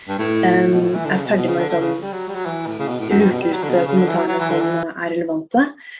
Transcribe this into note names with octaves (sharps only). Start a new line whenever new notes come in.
G2
A2
B2
A2
E3
D3
C#3
B2
B2
C#3
D3
D3
C#3
G3
F#3
G3
F#3
E3
A2
C#3
B2
A2
F#2
G2
B2
G3
F#3
D3
B2
C#3
C#3
D3
E3
F#3
F#3
E3
D3
E3